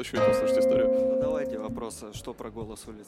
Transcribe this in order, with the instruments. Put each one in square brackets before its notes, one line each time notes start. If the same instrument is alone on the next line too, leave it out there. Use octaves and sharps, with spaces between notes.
[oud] A#3 C4 D#5